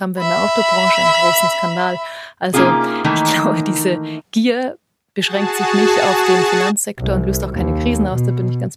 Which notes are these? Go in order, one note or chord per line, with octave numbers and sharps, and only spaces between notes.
E5 B5
C3 A#3 C#4 D#4 F4 G#4
D#3 E3 A3 A#3 D#4
F#4 G#4 A5
C2
D#2
B2